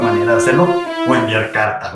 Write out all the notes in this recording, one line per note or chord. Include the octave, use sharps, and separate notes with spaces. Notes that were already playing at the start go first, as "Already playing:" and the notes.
Already playing: F4
F4
E4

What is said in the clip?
manera de hacerlo o enviar cartas,